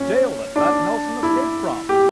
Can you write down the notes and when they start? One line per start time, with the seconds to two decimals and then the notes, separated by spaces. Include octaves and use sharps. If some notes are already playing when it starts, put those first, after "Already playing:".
Already playing: C#4
0.56 D4
1.23 E4
1.89 G4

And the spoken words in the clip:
Jail that Bat Nelson escaped from.